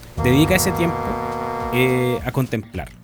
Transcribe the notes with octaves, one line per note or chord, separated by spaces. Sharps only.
G1 D#2 B2 A#3